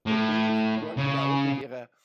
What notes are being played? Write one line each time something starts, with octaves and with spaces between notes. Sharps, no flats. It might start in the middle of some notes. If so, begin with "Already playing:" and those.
A2
C#3